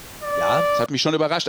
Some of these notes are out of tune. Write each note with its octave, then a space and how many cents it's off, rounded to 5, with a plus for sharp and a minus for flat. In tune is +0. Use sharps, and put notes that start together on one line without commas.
D5 -10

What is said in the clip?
Ja, Das hat mich schon überrascht.